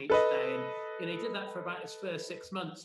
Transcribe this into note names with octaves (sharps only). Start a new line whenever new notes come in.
A4 B4 D#5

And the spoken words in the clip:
each day, and you know he did that for about his first six months